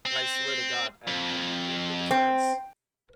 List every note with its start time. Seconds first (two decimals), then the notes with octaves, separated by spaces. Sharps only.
0.05 C4
1.07 F2
2.11 C4